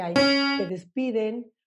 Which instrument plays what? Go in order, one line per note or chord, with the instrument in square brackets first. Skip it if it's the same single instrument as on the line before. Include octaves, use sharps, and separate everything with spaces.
[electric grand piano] C#4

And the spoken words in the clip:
hay? Te despiden,